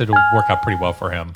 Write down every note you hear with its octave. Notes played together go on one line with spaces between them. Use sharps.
G#5 F6